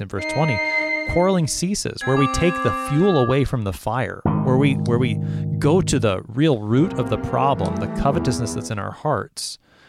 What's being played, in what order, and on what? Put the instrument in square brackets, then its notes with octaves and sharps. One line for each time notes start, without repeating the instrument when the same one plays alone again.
[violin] D#4 C7
[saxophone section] C4 [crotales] G#6
[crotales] D6
[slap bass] G#1 C#2 D#3
[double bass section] B1 C3 A#3
E3 G3 A3
E2 E3